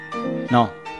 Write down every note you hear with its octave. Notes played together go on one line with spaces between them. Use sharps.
A#3
E3 A#3 C4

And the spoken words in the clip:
No.